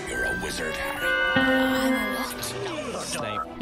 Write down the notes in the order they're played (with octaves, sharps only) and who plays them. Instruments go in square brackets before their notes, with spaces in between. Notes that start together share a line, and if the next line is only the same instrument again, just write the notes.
[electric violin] G6
C#5
C5 F#6
[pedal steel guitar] C4
[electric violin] C6 G#6